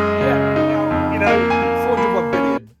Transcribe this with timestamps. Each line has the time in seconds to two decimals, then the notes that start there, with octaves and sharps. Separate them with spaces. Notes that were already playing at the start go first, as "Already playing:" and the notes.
Already playing: F#2 G#3 D#5
0.21 C#3
0.56 D#4
0.91 F2
1.26 A#3 F5
1.50 G#5
1.62 A#3
1.97 A#3 B5
2.33 C#4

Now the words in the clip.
yeah, well, you know, 401 billion.